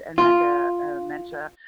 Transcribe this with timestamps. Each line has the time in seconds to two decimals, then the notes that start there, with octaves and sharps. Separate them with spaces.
0.18 F4